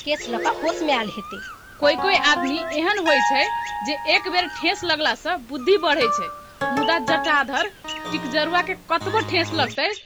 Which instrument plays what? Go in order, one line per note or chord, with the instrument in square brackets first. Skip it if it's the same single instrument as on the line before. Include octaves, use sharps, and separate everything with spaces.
[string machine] F4 G#4 A4 B4 C#5 D#5
[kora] B3
C#4
C4
F4
E5
[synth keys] G#5 A#5
[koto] D5
C#4
A4
C#4
[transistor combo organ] D#4
[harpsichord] A#1 D4 D#5
[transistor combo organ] G#2 [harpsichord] D#4 F#4
[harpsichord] A2 G#3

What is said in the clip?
केस लऽ कऽ होश में आयल हेते। कोई कोई आदमी एहन होइ छै जे एक बेर ठेस लगला से बुद्धि बढ़े छै। मुदा जटाधर टिकजरुआ के कतबो ठेस लगते